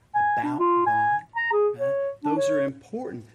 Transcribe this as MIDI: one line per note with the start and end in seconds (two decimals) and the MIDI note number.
0.15 0.42 80
0.43 0.57 62
0.59 0.85 65
0.86 1.17 80
1.36 1.50 82
1.52 1.68 68
1.79 2.10 73
2.24 2.33 62
2.37 2.66 73